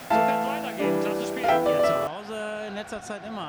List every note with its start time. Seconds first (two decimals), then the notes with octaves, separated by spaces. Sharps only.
0.10 E3 A3 E4 F5 A5
0.79 E3 G3 D4
1.44 F5
1.48 E3 B3 E4 E5 G5
1.66 D5
1.79 D5
1.83 E5